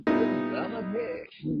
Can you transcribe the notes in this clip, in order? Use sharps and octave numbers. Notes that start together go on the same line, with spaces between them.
A#2 G3 B3 D#4 E4